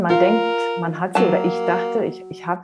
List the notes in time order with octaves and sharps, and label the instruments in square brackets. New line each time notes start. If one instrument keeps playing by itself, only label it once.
[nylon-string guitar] F4 [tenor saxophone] A#4
[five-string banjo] F#3 A5 [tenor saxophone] A#3